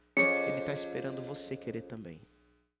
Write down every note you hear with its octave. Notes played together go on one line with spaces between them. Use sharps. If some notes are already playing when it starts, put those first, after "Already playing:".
F2 C#4 G#4 C#7